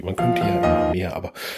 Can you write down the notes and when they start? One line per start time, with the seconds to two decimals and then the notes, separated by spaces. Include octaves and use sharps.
0.19 F3 F5
0.41 F3 F5
0.63 D#2 D#5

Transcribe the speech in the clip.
Man könnte ja immer mehr, aber